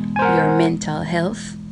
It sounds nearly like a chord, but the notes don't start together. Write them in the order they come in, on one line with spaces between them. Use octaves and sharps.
G#5 C5 A#4 F#5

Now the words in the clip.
Your mental health